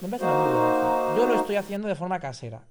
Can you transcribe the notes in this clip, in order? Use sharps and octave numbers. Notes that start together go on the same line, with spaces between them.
A#3 D#4 F#4 C5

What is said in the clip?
Me parece una muy buena opción. Yo lo estoy haciendo de forma casera.